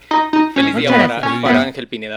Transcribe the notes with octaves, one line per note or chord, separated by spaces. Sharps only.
D#4
D#4
C#4
B3
C#4
B3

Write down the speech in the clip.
Feliz día para, para Ángel Pineda.